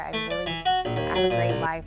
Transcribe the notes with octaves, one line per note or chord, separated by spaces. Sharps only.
A3
D5
E3
F#4
A#1
D#2
F#3
A#2
C2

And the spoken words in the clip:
I'm really, I have a great life.